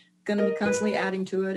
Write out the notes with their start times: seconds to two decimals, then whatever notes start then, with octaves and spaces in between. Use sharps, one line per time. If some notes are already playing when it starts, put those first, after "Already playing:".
0.38 A#4 D#5
0.65 B4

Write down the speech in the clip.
going to be constantly adding to it.